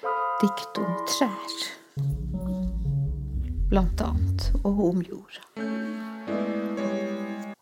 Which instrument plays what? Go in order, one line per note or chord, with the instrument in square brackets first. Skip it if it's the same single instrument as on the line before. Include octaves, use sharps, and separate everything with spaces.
[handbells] A4 C5 F5 B5 D#6 F6
E4 G#4 D5 C6
[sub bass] C#3
A#1
F#3
A1
C#3
B1
E2
F#1
D#2
F#2
F1
[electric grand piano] A3 C#4 G6
[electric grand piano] G#3 A3 [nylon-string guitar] B3 E4 D5
[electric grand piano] G3 G#3 C#5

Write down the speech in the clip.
dikt om trær. Blant annet. Og om jorda.